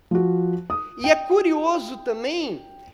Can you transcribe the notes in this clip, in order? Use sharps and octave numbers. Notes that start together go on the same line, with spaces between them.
F3 F#4
D#6
G5